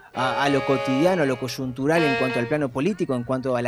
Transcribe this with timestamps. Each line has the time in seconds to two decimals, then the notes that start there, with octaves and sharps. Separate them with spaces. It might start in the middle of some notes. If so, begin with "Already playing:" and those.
0.15 G#3 C#5
1.95 A#3